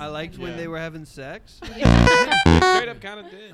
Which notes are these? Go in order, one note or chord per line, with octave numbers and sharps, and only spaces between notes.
A#1
B4
G5
E2
F#4